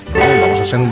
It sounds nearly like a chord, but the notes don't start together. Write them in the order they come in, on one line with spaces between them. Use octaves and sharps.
A4 G4 F#5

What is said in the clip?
no, vamos a ser un